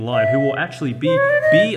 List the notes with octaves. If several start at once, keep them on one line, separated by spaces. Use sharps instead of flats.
E5
C5
C#5
D5
D#5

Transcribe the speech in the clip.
line, who will actually be, be